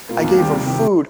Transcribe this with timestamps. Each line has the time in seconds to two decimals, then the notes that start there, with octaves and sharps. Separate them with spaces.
0.09 A#2 A#3 F4
0.23 D#2
0.37 D#3 G3 C4 G4
0.52 C3
0.66 D#3 C4 G4